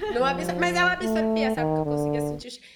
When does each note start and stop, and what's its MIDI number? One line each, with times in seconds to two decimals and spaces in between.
0.20 0.91 53
1.02 1.53 57
1.57 1.85 51
1.86 2.34 50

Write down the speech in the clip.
Não absor... Mas ela absorvia, sabe? Que eu conseguia sentir.